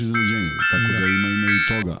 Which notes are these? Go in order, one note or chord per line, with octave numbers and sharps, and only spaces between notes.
E6 G6 C7 C#7
E6 F6 G6 A6 E7
F6 G6 A6 B6 C#7 D7
F6 G6 G#6 B6 C#7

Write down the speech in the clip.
iznenađenje. Tako da. da. ima ima i toga.